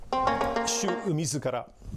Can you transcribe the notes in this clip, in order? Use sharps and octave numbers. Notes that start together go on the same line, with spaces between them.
C4
A#3 C#4
A#3 C#4
A#3
A#3